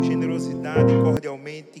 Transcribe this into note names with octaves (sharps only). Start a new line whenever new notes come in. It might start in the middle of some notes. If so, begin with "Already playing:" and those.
Already playing: C3 F3 A3 C4
A#2 G3 C4 A#4